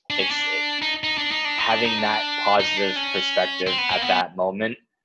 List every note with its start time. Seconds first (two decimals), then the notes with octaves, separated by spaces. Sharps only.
0.10 D4
0.20 C#4
0.31 D4
0.82 D#4
1.04 D#4
1.18 D4
1.31 D#4
1.45 D4
1.58 D#4
1.72 D4
1.85 D#4
1.99 D4
2.60 D#4
2.77 D4
2.96 C#4
3.67 C4
3.78 B3
3.91 A#3
4.02 B3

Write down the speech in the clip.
it's it, having that positive perspective at that moment